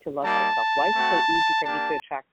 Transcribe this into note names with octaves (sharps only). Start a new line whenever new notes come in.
G3 A#3 D#4 A5
A3 C4 F#4
A#3 D4 G4 A5